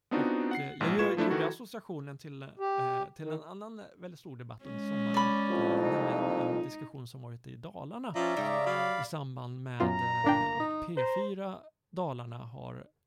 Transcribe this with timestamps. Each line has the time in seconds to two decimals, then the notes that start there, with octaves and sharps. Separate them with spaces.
0.11 B3 C4 D4 D#4 F4 F#4
0.51 F#5 C7
0.80 A#1 G#2
0.99 A2 F4 B4 C#6 G#6 E7
1.17 F3 A3 D4 E4
1.30 D#3 E3 F#4 A4
2.59 G4
3.21 D#3
4.65 G#3 C#4
5.14 D5 B5
5.48 C2 F2 A#2
5.82 D#4
8.15 F3 C#4 D5 E5 A#5
8.37 G#2 C#3 G3
8.66 F#3 D5 F5 B5
9.80 F#2 B3 F4 A#5
10.24 G1 A#3 D4 G5
10.60 D#4
10.97 C5 A#5